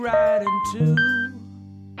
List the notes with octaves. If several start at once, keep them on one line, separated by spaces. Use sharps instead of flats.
D#5
C6
D#3
G6